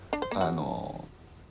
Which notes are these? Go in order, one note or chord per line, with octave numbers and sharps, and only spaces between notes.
D4
C5
A#3
F#4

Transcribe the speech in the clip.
あの